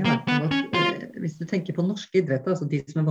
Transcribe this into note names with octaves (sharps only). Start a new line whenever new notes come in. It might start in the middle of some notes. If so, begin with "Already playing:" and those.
A#3
B3
C#4
F4